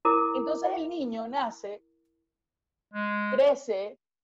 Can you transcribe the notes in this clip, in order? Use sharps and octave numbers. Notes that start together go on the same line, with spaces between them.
E4 A#4 A#5 D6
G#3